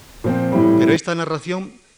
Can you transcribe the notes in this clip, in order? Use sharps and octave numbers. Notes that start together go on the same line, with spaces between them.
A#2 F3 C4
A2 E3 G3